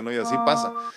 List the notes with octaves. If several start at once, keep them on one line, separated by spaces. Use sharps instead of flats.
A#3 D6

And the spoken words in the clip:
¿no? Y así pasa.